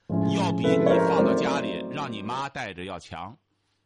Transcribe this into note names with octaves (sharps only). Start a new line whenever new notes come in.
A2 F3 G#3 C#4 E4
C3 F3 G#3 C#4 E4 A4 B4
C#5
A#4 C5
F#3 A3 C4 D#4 C5 D5